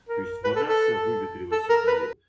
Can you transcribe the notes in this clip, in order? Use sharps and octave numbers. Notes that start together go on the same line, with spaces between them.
A#4
B4
A4
A4
A4
A#4
B4